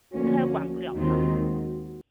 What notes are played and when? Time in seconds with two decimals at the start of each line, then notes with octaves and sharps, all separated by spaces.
0.12 D2 D3 F3 A#3 C#4 F#4
0.53 F#4
0.95 D#2 D#3 G#3 C4 F4 F#4